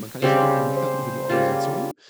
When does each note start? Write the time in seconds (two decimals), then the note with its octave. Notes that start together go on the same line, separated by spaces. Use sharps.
0.22 C#3 G3 C4 G4 C5
0.36 C5
0.49 C5
0.76 C5
1.29 C#3 G3 A#3 F4